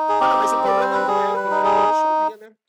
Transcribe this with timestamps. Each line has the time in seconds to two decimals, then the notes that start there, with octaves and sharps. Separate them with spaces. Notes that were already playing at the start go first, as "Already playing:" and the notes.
Already playing: D#4
0.09 G#4
0.20 C4 G4
0.63 G3 D5
0.81 C5
0.94 B4
1.08 G3 G#4
1.36 B4
1.51 D#4
1.65 G#4